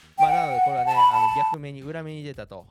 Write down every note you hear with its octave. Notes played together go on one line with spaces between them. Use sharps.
G5
F#5
A5
B5
A5
A5